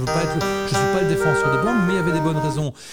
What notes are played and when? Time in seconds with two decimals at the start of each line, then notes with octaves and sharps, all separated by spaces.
0.07 D#3 G4
0.29 G5
0.41 G3
0.52 G4
0.74 G3 G4
0.98 G4
1.20 A#4
1.43 D#5
1.65 F4
1.87 A#4
2.09 D#4
2.33 D#4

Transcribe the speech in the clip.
veux suis pas le défenseur de banque, mais il y avait des bonnes raisons.